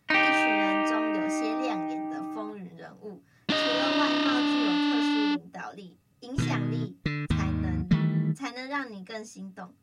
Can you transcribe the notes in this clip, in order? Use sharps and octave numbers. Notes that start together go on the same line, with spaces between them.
D#4 G4
D4 D#5
B2 D3 D#3
D3
D#2 G#2 D#3
D#3 E3 G3 A3